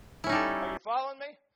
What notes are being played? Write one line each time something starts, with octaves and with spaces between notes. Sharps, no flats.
G3 C#4 D#4 E4 A4